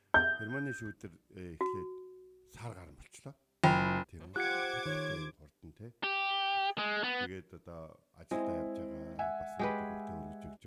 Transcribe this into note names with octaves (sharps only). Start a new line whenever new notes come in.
G6
F#4
F#1 F4 G5 B5
F4 G4 C5 F#5 D6 F#6 G#6 C#7
D#3 C#5
G4
G#3
B3
G#3 C4 E4
E5 F#5 G#5
G#3 G4 B4